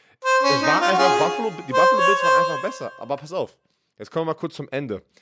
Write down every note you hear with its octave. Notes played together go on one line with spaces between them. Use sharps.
C5
C#4
D#4
F4
F#4
C#4 F4 G#4
C5
C#5
C5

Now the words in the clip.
es war einfach Buffalo, die Buffalo Bills waren einfach besser. Aber pass auf, jetzt kommen wir mal kurz zum Ende.